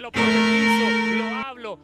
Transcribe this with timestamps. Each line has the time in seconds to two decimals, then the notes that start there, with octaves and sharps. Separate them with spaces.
0.14 A3 A#4